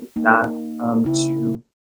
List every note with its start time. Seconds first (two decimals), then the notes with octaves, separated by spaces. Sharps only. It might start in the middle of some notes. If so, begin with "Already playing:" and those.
0.16 A#3 D#4
1.05 C#3 E4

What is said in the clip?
the staff um, to